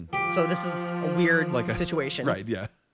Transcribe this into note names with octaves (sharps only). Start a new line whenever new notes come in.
F3 G4